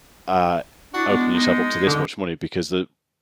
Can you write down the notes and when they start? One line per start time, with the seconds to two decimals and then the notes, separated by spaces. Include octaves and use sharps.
0.94 D4 E4 F#4
1.09 G#3 B3
1.34 G#3 D#4
1.87 D3 D4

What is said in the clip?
uh, opening yourself up to this much money because the